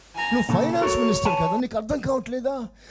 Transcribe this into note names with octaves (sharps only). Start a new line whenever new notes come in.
G#5 A#5
A#2 C#3 A4
F#4 A4 A#4 C#5
B4 G#5 A5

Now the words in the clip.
నువ్వు ఫైనాన్స్ మినిస్టర్ కదా నీకు అర్థం కావట్లేదా?